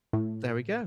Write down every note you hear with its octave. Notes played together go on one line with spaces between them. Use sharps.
A2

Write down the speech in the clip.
there we go.